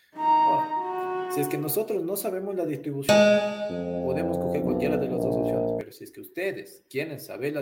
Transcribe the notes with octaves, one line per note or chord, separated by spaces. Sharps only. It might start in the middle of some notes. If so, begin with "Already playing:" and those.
D#4 A#5
F#4
G#3
F2
B1
A#1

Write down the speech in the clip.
Ahora, si es que nosotros no sabemos la distribución, podemos coger cualquiera de las dos opciones, pero si es que ustedes quieren saber la